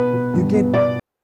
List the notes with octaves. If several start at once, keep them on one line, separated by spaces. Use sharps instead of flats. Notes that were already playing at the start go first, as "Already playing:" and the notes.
Already playing: B2 B4
B2
G2
B3
B2 D5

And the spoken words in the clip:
you get